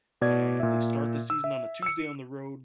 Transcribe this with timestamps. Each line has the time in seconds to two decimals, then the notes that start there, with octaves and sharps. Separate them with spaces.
0.21 B2 D5 G#6
0.60 A#2 E5
1.30 E6
1.44 E5
1.82 E6 C#7